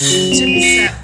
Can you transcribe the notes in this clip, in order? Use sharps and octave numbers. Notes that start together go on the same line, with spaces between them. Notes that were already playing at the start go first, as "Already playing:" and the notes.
Already playing: C#3
F#3 F#7
C4 F7
D#7
F4
C#7